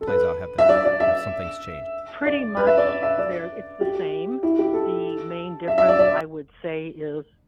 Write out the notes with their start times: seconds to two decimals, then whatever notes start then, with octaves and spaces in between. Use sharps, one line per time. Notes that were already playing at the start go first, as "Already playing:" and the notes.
0.01 A4
0.07 B4
0.58 E5
0.69 D5
0.85 D5
1.00 E5
2.25 D5
2.57 B4
2.67 E5
2.77 D5
2.87 D5
3.03 E5
3.18 D5
3.81 G4
4.43 E4
4.59 G4
4.73 A4
5.68 E5
5.78 E5
5.88 D5
5.99 D5